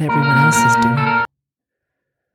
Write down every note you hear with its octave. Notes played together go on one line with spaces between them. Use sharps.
A#2 A#4
A#4
A#2
A#4
A#2 A#4
A#2
A#2 A4
A#4